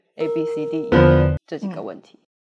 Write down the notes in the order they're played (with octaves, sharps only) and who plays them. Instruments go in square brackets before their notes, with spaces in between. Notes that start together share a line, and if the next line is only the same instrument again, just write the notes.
[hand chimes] A#4
[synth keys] E2 D3 [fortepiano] F3 B3